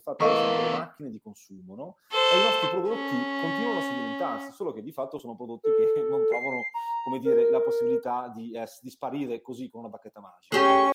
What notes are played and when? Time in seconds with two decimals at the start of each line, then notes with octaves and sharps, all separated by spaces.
0.20 E2 E3 A#3 A4 D#5 C#6 D6
2.12 A4 C5
2.88 C#4
5.63 A4
6.32 C7
6.74 A#5
7.25 A#4
10.52 C#4 G4 G#4 C#6